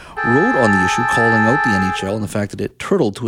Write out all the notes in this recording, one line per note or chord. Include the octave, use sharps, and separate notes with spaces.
G#4 A4 G5 A5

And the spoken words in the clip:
wrote on the issue, calling out the NHL and the fact that it turtled to